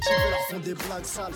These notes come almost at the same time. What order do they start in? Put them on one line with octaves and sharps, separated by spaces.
A#5 C#5 C6